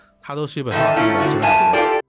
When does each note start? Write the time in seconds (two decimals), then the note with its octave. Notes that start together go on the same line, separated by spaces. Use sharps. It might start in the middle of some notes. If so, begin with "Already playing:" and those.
0.71 D3 D#3 D#4 A4 E5
0.96 A2 A3 A#3 C#4 F4
1.18 A2 D3 B3 F#4
1.42 F#2 A#3 E5 G#5 A5
1.73 F4 G4 A4 D5